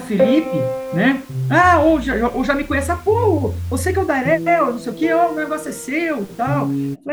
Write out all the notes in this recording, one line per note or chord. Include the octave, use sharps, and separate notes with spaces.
C4
C3
F2
A#1
D1
E2
G2
F2
E3
A#4
C#3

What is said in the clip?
Felipe, né? Ah, ou já, ou já me conhece, ah, pô, você que é o Dairel, não sei o quê, ó, o negócio é seu e tal. Eu